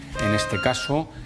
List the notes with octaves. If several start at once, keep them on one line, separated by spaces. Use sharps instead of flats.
C5 D#5
F6